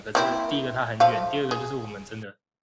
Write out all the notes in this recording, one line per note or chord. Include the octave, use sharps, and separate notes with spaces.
A#3 C4 E4
F3 A3 F5
G#4